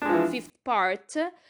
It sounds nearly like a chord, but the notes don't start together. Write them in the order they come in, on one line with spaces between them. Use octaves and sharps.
D4 G#3 F3 E3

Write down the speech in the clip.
fifth part,